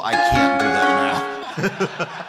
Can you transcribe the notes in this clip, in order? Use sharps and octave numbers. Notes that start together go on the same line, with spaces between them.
F4 G#5
C#4
G#4 F#5
C#4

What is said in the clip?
I can't do that math.